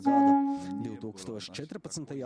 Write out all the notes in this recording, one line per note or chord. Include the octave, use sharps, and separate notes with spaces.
C#4